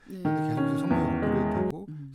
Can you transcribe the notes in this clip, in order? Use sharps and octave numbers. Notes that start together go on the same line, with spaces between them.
D#3
C#4
E2
G#3
F#3